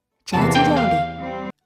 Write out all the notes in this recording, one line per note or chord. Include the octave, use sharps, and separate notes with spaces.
E2 C3 E3 A#3 A5
G5
F5
G3 C4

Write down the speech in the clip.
炸鸡料理。